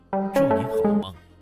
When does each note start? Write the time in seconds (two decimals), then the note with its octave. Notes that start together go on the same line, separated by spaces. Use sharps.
0.13 G3
0.36 C#4
0.51 A3
0.85 G#3